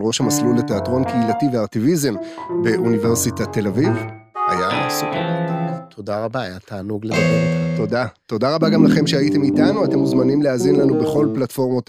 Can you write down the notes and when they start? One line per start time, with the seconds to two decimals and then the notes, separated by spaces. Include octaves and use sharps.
0.21 D3
0.71 F#1
1.06 A#3
1.29 F5
2.15 E4
2.38 B5
2.49 F3
2.70 F#3
2.84 A#4
3.04 F#1
3.45 G#4
3.70 D#1
3.84 A2
3.97 C#7
4.35 F#4 G#4 D#5
4.56 A#4 D#5
4.71 D3 A3 C4 E4 G#4
5.12 C#3 E3 F3
5.48 C4
7.12 E2 C5 C#5
8.60 G#1
8.74 E1
8.95 A1
9.20 G2
9.53 G1
9.68 C#3
9.83 C2
10.60 F#3
10.76 C2
10.91 D#3
11.17 A2